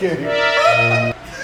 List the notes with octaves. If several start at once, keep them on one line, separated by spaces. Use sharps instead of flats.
A#4 D5 E5
A#2 D#5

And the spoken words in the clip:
¿Qué?